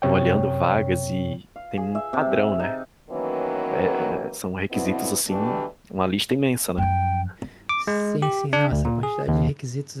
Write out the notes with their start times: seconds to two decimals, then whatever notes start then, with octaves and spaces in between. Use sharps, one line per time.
0.02 F#2 C3 C#5 G5
1.56 F5
1.77 G#4
1.95 E5
2.13 C3
2.60 D#4
3.10 D#3 E3 F#3 A#3 B3 C#4
4.71 F2 B2 D3 B3 C4 E4
5.28 B2 E3 G3 A3 D4 G4
6.78 F#2 F3 G5
7.69 D6
7.87 G#3
8.22 G4
8.53 D4
8.72 D2
8.85 A#2
9.03 G#4
9.28 D#2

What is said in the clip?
olhando vagas e tem um padrão, né? É, é, são requisitos assim, uma lista imensa, né? Sim, sim, não, essa quantidade de requisitos